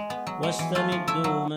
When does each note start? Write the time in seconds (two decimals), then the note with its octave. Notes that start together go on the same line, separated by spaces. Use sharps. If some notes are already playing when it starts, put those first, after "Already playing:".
Already playing: G#3
0.10 B3
0.27 F#3
0.43 G#3
0.59 E3
0.75 A3 F4 F5
0.92 F3
1.07 A3 E4 E5
1.24 F#3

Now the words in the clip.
واستمدوا ما